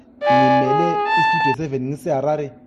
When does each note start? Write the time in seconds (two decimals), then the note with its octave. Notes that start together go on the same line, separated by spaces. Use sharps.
0.23 D5 G#5
0.65 G#4
1.08 A5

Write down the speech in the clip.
ngimele istudio 7 ngiseharare